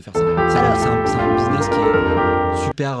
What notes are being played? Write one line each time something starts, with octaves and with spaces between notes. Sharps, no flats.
E2 A4
F3 G4
A2 G4
A2 A4
G2 G4
F4
G2
G4
G2 G4
A#4
G2 A#4
A4
F2 A#4
F3 G4